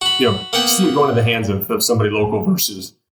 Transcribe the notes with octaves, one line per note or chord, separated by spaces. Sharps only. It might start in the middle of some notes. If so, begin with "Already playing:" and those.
F#4 B5
A#3 B3 F#5 G5